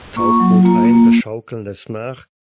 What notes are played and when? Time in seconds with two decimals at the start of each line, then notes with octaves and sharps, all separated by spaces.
0.16 A#3 F4 C#6
0.40 F#3
0.63 A#3 F4
0.85 A#3